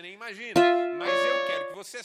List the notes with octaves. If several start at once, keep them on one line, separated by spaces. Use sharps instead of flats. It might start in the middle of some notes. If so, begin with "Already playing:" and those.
F4 E5
C#5 D5